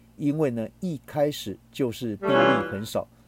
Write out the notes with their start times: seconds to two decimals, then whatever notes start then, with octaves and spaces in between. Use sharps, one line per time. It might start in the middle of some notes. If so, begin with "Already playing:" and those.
2.19 G3
2.24 A3
2.29 C#4
2.34 E3
2.39 F4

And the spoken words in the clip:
因为呢，一开始就是病例很少，